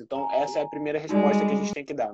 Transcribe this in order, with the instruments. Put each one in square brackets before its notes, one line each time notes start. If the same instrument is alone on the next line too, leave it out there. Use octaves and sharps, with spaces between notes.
[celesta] G#5 A#5
[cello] G3 G#3 [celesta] D#4 F#4 D5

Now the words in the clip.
Então, essa é a primeira resposta que a gente tem que dar.